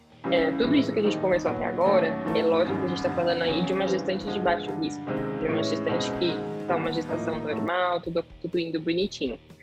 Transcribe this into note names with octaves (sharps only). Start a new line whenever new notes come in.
C#2 C#3 E3 G3
B1 A2 E3 G#3
D#2 D#3 G3 C4 D#4
A#2 F#3 B3
D#2 D#3 F#3 A3 C#4
G#2 E3 A3
G#1 F#2 D#3 G3
F1 F2 D3
E2 C#3 F#3
G1 G2 E3 G3 C4
G1 G2 D3 F3 G#3
G2 D3 G3
C#2 C3 D#3 G#3 C4
A2 E3 G#3 C#4
C#2 B2 G#3 C4 D#4
G#2 D#3 G#3
D#2 D#3 G3 B3
A2 F3 A#3 D#4
A2 F#3 A3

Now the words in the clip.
é, tudo isso que a gente conversou até agora, é lógico que a gente está falando aí de uma gestante de baixo risco, de uma gestante que está uma gestação normal, tudo, tudo indo bonitinho.